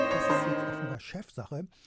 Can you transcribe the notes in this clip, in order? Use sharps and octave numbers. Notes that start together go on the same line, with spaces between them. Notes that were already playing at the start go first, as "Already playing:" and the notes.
Already playing: A2 C4 D#4 C5 C#5 D#5
C#5
D#3 C5